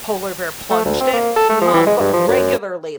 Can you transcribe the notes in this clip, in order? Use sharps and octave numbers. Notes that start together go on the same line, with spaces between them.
A3
D2
C4
A#3
A4
A3
F3
E3
G#3
G2
F3
F#2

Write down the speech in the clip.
polar bear plunged it um but regularly